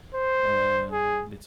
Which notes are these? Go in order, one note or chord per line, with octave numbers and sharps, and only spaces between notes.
C5
G#4